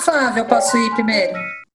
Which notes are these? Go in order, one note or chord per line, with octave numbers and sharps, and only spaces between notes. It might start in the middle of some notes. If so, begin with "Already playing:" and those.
F#5 C7
G4 B4 C#5 D5 G5 G#5
A5 B5 C6 F#6 A#6 B6
G#5 B5 F6 G6
D4 C#5 D#5 A5 D7
E6 F6 A#6 B6 C#7 D#7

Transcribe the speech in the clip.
Flávio? Eu posso ir primeiro?